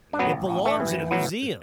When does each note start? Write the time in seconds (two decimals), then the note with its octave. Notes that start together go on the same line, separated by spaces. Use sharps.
0.13 D4
0.19 A1 F#3 B3
0.50 A1
0.65 A3
0.80 E3
1.11 A2 F#3 B3